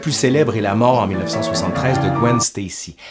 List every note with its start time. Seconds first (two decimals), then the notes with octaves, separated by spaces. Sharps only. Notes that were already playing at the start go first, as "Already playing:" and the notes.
Already playing: C#5
0.10 A2
0.32 A2
0.51 E3
0.72 A#3
0.92 A2
1.13 E3 D5
1.33 A#3 C#5 E5
1.47 C#5
1.54 F2 D5
1.75 C#3 D5 F5
1.90 G5
1.95 E3 D5 F5
2.15 A#3 A#5 D6
2.28 D6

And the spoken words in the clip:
plus célèbre est la mort en 1973 de Gwen Stacy,